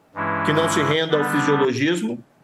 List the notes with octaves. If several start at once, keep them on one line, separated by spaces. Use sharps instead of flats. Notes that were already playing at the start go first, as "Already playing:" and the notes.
G2 E3 G#3 C#4 E4
D3 G3 B3 D4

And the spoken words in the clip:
que não se renda ao fisiologismo,